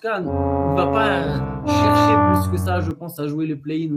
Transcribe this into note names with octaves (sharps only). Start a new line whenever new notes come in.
F2 C#3
C2 D3
F2 A2 D4
F#2